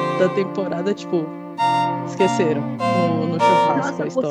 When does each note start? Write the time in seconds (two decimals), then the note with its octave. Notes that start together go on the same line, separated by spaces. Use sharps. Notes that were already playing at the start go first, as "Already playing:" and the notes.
Already playing: D3 F3 C4 G4 C5
0.37 F3 D4
0.97 F3 D4
1.58 C3 F3 D4 F5 A#5
2.18 C3 A#3 D4 F5 A#5
2.79 A#2 G3 C4 C5 F5
3.39 F3 C4 A#4 D5